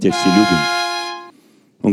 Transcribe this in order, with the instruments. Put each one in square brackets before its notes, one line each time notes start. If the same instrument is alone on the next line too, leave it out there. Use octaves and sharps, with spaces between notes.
[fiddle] F4 G#5 [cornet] F5